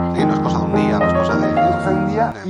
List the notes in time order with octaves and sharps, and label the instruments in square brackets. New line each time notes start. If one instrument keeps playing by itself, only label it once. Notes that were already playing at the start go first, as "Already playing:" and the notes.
Already playing: [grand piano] F2
D#3 G#3
F2
D#3 G#3
F2 D#5
C#5
D#3 A#3 A#4
D#5
F2 F5
D#3 A#3